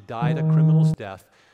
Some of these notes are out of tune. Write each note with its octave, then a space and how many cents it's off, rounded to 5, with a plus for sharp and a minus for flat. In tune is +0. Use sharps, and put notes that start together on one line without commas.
D#3 +25